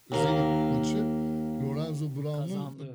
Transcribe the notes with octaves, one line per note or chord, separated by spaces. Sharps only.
D#2 A#3